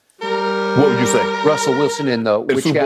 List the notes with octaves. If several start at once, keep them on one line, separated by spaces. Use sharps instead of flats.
G3 A#4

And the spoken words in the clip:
what would you say? Russell Wilson in the which Super guy?